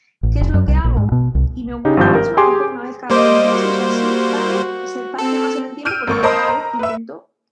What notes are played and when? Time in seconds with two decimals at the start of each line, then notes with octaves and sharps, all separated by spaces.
0.23 A1
0.41 F1
0.54 F#2
0.68 C2
0.84 A#1
0.97 G#2
1.12 B2
1.35 C2
1.85 C#3 D#4 G4
1.97 G#1 G2 F3 G4 G6
2.15 A#4
2.37 G4 G#4 G5 G#5 C6 D6
3.10 G3 A#3 C5 D#5 D6
3.53 F#4
5.18 C4 A4
5.85 E6 F6 G6 D7 D#7
6.07 G#1 A#3 C#6
6.23 A#4 C5 D#5 A5 B5 D#6
6.48 A#5
6.79 B4 E5